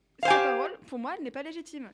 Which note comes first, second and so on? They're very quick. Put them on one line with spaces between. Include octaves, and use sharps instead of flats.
F5 C5 G#5 G4